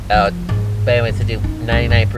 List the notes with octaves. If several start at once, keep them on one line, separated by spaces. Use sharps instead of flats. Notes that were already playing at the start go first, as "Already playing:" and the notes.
F3
G#2
G1
D#4
C#2
G2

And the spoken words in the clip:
uh, but anyway, to do ninety nine,